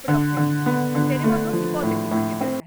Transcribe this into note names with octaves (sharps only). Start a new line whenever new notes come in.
D3
D3
B3
D3
A3
F3
A2
A2
C4